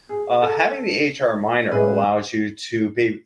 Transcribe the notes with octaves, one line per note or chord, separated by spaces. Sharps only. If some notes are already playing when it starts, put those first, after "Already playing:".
G#4
A4
A2 G#3 C#4 G#4 B4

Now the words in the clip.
Uh, having the HR minor allows you to be.